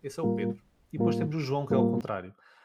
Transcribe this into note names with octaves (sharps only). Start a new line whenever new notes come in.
A2 G3 A#3 F4 A#4
A2 G3 A#3 F4 A#4
A2 G3 A#3 F4 A#4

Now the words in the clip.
Esse é o Pedro. E depois temos o João, que é ao contrário.